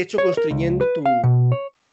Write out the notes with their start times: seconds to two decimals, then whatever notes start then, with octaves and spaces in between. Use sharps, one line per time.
0.18 C#5
0.37 A#4
0.51 C#2
0.81 B4
1.06 F5
1.24 B2
1.52 C#5